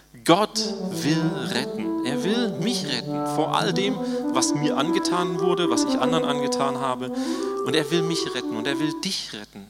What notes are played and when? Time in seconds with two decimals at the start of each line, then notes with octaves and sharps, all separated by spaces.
0.53 A3
0.65 G3
0.78 F#3
0.91 E3
1.04 E3
1.22 F#3
1.29 G3
1.44 G3
1.55 A3
1.80 E4
2.05 B3
2.22 A3
2.30 G3
2.56 F#3
2.63 G3
2.71 F#3
2.82 D3
3.02 D3
3.58 E3
3.71 B3
3.83 C4
3.97 B3
4.09 B3
4.22 D4
4.34 E4
4.47 D4
4.60 B3
4.76 D4
4.85 E4
5.10 F#4
5.36 G4
5.61 E4
5.74 D4
5.87 C4
5.99 B3
6.13 B3
7.05 B3
7.14 C4
7.26 E4
7.33 F#4
7.40 G4
7.65 A4
7.90 G4
8.07 E4
8.17 F#4
8.42 D4
8.63 F#4
8.67 E4